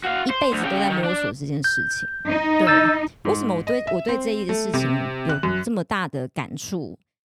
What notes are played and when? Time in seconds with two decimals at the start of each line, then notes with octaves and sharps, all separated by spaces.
0.05 F#4 F5
0.31 C5
0.52 D2
0.65 C#3 G5
0.90 D#3
1.04 D4
1.64 G6
2.28 D#4
2.67 E6 G6 A6
3.25 G#2
3.67 D#5
3.87 E5
4.09 C4
4.49 A3
4.74 C3
5.29 F#6
5.43 F#2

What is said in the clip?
一辈子都在摸索这件事情。对，为什么我对我对这一的事情有这么大的感触？